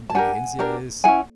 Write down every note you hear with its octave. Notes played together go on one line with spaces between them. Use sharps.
A5
D4 G4 A#4 F#5 G#5
D4 G4 A#4
C#4 E4 G#4 F#5 G#5